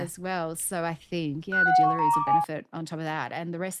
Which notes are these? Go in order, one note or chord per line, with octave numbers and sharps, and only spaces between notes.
F#6
F#5
C#6
A#5
D6
G#5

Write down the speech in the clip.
as well. So I think yeah, the Jillaroos will benefit on top of that, and the rest